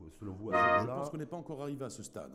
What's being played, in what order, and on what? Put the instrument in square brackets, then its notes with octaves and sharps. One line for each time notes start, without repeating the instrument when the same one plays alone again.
[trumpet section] A#3 F4 D#5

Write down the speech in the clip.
selon vous, à ce je, je pense qu'on n'est pas encore arrivé à ce stade.